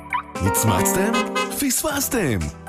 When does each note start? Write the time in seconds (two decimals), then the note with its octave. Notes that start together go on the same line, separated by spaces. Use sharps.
0.35 C4
0.46 A#4
0.57 C4
0.67 A#3
0.78 G3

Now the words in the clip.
מצמצתם? פספסתם!